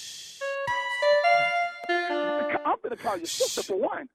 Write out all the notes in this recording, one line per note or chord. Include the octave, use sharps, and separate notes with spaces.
C#5
B5
D5
F5
F4
D4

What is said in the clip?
Don't say nothing. I'm gonna call your sister for one.